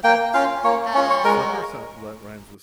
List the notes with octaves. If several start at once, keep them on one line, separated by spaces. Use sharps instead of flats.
A#3 G5
C#4 F4 F5
A#3 C#5
C#4 F4 C#5
C#5
G#3 A#4